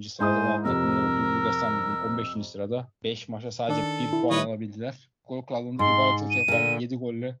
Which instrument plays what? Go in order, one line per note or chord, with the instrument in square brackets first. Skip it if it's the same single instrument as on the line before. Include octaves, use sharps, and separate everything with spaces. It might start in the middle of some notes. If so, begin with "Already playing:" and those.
[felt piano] G#2 E4 D#6 [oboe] C5 [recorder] G#5
[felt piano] F2 C3 [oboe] A#4 [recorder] E6
[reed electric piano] D#3 D4 [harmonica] A4
[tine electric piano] E4
[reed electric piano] D#3 G3 [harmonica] B4 C#5 D#5
[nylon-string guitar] G#2 [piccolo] C6
[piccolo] D#7
[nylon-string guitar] A#2 D3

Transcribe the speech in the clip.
sırada 16 takımlı olduğu Bulgaristan Ligi'nin 15. sırada 5 maçta sadece 1 puan alabildiler. Gol krallığında Ivala Çoçev vardı 7 golle.